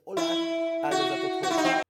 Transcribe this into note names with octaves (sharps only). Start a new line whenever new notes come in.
E4
F#4
F#4
E4
D#4
C4